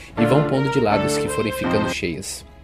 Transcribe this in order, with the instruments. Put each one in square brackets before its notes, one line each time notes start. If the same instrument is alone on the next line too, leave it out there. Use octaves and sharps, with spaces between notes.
[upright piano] D3 A3 D4 [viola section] F4
[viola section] A#4
[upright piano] D3 A3 D4 [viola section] A4
[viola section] C5
[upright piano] F2 C3 F3 C4 D#4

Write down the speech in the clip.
E vão pondo de lado as que forem ficando cheias.